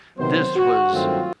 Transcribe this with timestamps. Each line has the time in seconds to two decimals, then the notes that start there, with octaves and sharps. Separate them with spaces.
0.17 C3 D#3 F#3 B3 C5
0.55 F#4
0.92 G2 D#3 F#3 A3 C4 F4